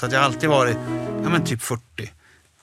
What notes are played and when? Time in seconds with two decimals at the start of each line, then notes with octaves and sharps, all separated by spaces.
0.06 B2 D#4
0.46 B2 D#4
0.87 B2 E4
1.06 G#3
1.26 B2 E3